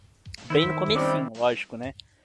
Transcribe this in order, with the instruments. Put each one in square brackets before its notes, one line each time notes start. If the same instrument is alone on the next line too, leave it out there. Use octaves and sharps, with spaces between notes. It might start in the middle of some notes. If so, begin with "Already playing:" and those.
[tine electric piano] D#3 [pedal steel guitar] E4 C5 E5
[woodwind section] C3 G3 C4 [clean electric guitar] C#4 D#4 D5